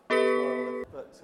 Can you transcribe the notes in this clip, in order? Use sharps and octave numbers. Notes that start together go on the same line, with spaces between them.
B3 G4 A4 B4 B6